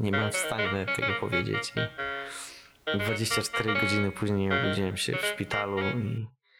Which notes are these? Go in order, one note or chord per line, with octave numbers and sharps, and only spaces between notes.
C#3
D#3
F#3
D#3
G#3
A#3
C#4
C#4
A#3
C#4
A#3
D#3
C#3
D#3
G#3
F#3
A#3
A#3
A#3
C#4
C#3
D#3
F#3
G#3
A#3
A#3
C#4